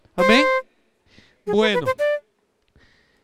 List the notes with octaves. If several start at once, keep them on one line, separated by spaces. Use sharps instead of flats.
C5
G#4
B4
B4
C5
D5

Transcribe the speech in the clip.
Amén. Bueno.